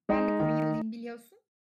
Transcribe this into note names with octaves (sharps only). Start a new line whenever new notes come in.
G#3 D#4
D#3